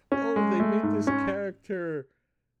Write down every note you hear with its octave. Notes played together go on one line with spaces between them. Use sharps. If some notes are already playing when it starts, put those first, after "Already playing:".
C#4
G#3
A3
G#2
C#4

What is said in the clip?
oh, they made this character